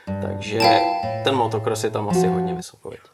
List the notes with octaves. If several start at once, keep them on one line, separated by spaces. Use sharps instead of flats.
G2
E4 F4 B4 F5 G5 A5
A2
F3 F#4